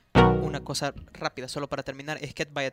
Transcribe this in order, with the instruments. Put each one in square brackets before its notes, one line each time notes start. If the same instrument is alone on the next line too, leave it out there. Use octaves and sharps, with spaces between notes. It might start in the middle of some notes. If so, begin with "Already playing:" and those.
[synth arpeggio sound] B1 D#3 B3 F#4 A#4